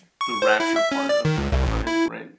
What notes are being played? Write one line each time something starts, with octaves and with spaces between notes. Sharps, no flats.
C#6
C5
E4
E5
C#4
D5
D#3
C#2
C2
A1
E4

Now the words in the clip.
the Rapture part of Left Behind, right?